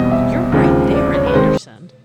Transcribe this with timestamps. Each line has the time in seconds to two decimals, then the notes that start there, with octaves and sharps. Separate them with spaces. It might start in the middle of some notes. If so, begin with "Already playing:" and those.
Already playing: E2 B2 G3 C4 D#5
0.11 E5
0.52 D#2 C#3 F3 G#3 C4
0.94 D5
1.14 C#5
1.26 B4
1.34 D#3 G#3 C4 C5